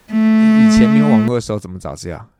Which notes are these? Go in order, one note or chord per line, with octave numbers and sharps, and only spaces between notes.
A3